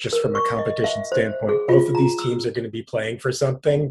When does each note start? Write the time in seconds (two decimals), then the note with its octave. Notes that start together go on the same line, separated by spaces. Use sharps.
0.13 A#4
0.35 C#6
0.59 D#5
0.84 E5
1.12 C5
1.49 G#4
1.69 F4
1.95 A#5
2.19 E6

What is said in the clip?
just from a competition standpoint. Both of these teams are going to be playing for something.